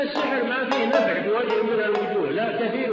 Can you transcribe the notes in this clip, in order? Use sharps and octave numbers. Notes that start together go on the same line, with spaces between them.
D3 G#3 C#4
G#4 C#5
D4 E5
A#4
F#4